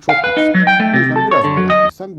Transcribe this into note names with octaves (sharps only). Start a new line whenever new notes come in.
F5
B4
D#4
F#3
G5
A3
C3
A4
C#5
D3
F#3
D#5